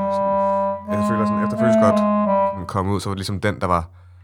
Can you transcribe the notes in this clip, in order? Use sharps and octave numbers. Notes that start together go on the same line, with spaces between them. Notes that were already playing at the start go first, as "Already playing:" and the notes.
Already playing: G3
G#3
A3
G#3
G3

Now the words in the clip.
Sådan, jeg føler sådan, efter føles godt sådan kom ud, så var det ligesom den, der var,